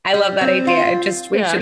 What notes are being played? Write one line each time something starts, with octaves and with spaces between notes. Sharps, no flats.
G3
C4
F4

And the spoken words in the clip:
I love that idea. I just we yeah. should